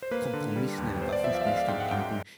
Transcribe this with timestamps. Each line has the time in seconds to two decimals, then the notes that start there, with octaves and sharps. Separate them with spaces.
0.02 C5
0.11 A#3 B4
0.33 D3
0.56 G3
0.78 D#2
1.01 B3 C5
1.12 D5
1.24 F3 E5
1.34 F5
1.42 E5
1.46 G#3 F5
1.57 F5
1.68 G#2 G5
1.80 F#5
1.91 F#2 G5